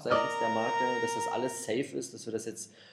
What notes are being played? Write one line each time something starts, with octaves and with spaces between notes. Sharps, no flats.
A#4 D5 D#5 A#5 F6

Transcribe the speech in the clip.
seitens der Marke, dass das alles safe ist, dass wir das jetzt